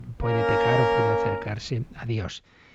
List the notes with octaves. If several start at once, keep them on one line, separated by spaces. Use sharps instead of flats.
A#3 C#4 A#4